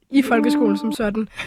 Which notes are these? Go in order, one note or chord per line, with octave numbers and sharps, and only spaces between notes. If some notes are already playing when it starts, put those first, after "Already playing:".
A3
C4
A4
D4